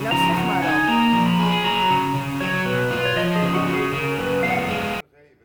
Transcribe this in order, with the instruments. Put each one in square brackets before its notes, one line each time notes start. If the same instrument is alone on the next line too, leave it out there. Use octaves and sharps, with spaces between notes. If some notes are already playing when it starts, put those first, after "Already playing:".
Already playing: [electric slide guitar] C#3
[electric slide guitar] F3 [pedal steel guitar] A#5
[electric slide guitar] C#3 [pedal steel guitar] F#5
[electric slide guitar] D#4 [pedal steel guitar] G#5
[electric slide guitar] A#3 [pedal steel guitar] A#5
[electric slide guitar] F3
[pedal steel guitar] B5
[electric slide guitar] G#4
[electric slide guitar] F#3 [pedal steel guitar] A#5
[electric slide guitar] C#3
C#3
[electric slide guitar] F#3 [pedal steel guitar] C#5
[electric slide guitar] B2 [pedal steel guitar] B4
[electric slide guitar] F4 [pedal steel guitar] B4
[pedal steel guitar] C#5
[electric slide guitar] F3 [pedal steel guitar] D#5
[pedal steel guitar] G#4
[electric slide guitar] C#3
[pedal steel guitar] F#4
[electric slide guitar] C#3
[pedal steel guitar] G#4
[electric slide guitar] C#3 [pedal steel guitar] A#4
[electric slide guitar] F#2 [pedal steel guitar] B4
[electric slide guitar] B3 [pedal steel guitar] F5
[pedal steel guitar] F#5
F5
[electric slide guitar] G#3